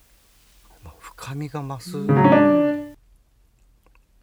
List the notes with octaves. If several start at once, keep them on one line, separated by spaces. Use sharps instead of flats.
C#3
F#3
C#4
D4